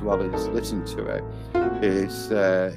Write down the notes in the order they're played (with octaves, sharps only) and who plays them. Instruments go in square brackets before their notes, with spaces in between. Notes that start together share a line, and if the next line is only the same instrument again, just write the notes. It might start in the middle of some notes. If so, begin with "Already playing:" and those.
Already playing: [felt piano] C#3 F#3 C4
[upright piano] A#4
[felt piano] A2 F#3 C4 D#4 A#4 [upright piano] A4
[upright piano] F4
[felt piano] A#2 A3 C4 [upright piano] F#4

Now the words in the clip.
well as listening to it is uh,